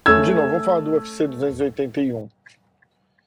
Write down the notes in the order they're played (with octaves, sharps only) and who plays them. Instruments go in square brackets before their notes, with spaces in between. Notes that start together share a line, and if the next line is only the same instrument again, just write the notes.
[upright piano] A3 C#4 E6 G#6